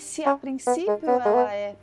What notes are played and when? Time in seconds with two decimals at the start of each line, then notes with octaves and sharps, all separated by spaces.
0.26 C#4
0.67 B3
0.87 G#3
1.07 B3
1.25 G#3
1.34 B3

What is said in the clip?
se a princípio ela é